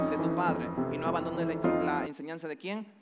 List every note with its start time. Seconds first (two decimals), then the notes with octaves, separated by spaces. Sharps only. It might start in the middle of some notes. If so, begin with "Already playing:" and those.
Already playing: F2 C#4 D#4
0.19 E3
0.48 F2
0.77 C3
1.06 F2
1.35 E3
1.64 F2 D#4 F4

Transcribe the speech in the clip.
De tu padre. Y no abandones la, la enseñanza de quién?